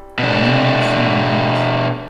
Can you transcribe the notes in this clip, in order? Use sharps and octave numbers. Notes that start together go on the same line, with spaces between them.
B2 D4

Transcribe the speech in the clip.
y amémonos sin órdenes.